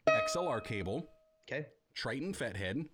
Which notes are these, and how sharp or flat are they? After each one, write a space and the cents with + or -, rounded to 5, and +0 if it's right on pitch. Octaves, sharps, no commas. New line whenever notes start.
D#5 +30